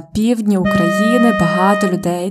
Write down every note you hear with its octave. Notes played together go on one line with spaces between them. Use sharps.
G3 D#5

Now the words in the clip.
півдні України багато людей